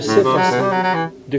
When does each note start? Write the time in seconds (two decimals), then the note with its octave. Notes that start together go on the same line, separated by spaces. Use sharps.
0.08 A2
0.23 C3
0.36 F#3
0.51 B2
0.61 G3
0.72 F#3
0.83 F#3
0.94 E3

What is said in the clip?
s'effacer, de